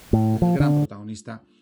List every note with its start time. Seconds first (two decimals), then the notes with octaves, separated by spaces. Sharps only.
0.13 A2
0.42 F3
0.60 D3